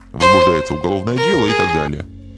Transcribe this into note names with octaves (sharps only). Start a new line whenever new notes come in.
C5
A#4
G#4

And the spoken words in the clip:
Возбуждается уголовное дело и так далее.